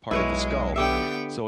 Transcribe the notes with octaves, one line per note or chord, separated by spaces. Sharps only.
B1 G#3 E4 B4 C#5
D3 B3 G4 E5 G5